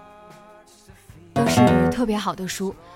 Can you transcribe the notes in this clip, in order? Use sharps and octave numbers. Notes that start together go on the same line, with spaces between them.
C#3
E2
B2
E2